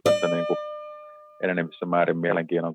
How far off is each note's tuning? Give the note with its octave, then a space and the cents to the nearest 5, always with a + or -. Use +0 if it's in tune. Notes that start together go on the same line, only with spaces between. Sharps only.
D5 +40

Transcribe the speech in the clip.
tässä niin kuin enemmissä määrin mielenkiinnon